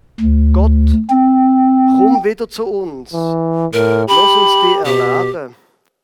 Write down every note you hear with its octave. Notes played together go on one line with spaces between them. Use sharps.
D2
C4
E3
A2 A#4
G4 B5
B2 G4